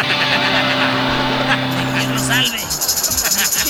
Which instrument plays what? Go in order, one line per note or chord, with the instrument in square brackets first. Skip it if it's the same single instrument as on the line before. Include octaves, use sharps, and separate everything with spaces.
[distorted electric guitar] C3 D4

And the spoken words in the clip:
no, papá. lo salve.